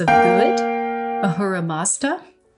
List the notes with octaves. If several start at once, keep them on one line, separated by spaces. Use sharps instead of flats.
A#3 F5 G5